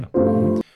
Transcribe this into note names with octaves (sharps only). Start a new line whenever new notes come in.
G2 F3 A3 F4 C5